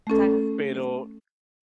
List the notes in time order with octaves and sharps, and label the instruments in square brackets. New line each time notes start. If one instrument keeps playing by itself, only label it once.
[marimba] A3 C#4 A4